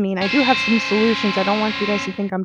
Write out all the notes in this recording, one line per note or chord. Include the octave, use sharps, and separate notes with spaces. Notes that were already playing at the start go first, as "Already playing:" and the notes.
C#4 C5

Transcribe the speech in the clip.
me and i do have some solutions i don't want you guys to think i'm